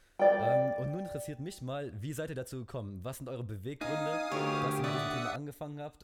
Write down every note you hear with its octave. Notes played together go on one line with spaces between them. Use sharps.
D5 G5
D#4 F5 G#5 D#6
D2 D3 D#3 G4 C#5
D5 E5 F#5 D#6